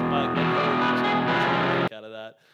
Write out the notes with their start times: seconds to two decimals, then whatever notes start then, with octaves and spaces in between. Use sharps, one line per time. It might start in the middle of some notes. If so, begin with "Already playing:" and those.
Already playing: E2 B2
0.36 E2 B2
0.58 D5
0.81 B4
1.04 G#4
1.28 C3 F3 G#3 C#4 F4 B4